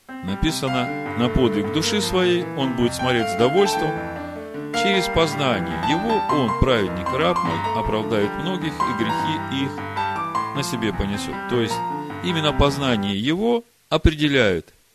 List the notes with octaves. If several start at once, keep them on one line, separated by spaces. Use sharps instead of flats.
C4
G3
C3
G3 F5
D3
G2
A3
D3
G2
A#3
F3
A#2
E3
C3
F2
C4 G5
A3 F5
D3 F5
A3 G5
A5
E3 G5
F2
D4
A3
D3
A#3 F5
G3
A2
G3
E3
E2
A5
D4 G5
G3 A5
C3 C6
A#3 C6
E3
F2
C4 C6
F3 D6
C6
G2 A#5
A3 A#5
F3
D3
G3
D3
E2
G3 C6
E3
A#5
G2
G3
D3
G2
G3 A5
E3 D6
A2 C6
F3
C3
E2
C4
G3
A#2
F3 A#5
D3
G2
G3
C3
E2
G3